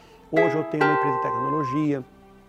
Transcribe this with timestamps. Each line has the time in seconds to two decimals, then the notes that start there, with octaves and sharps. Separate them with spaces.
0.36 E4 G#4 E5
0.81 G4 A#4 C5 A5